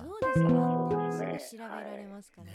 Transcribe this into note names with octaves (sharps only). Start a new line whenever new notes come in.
C5
E3
B3
G#4